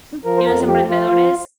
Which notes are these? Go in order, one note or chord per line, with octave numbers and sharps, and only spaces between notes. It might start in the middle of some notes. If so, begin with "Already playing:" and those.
F3 A#4
C5
F2 A#4
F3 G4
F3 F4
F3